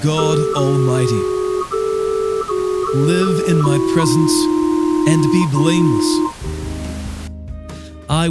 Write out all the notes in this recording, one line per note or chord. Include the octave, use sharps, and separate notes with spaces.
G4 A4
F#4 G#4
G4 A4
F#4 G#4
G4 A4
G4 A4
E4 F#4
D#4 F4
D#4 F4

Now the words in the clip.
God Almighty Live in my presence and be blameless. I